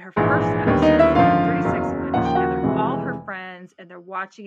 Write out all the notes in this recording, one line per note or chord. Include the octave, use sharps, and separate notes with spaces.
A#1 G#2 E3 G#3
D#2 D3 G3 B3
D#4 D#5
E4 E5
G#1 F#2 D3 F3 F4 F5
F#1 E2 C#3 F#3
D#2 C#3 F3 A#3 F#5
G5
F#4 F#5
F1 F2 C3 E3 G#3